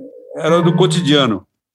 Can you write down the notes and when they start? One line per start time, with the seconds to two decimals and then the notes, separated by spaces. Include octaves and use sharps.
0.49 F3
0.56 F#3
0.63 D#3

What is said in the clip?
era do cotidiano.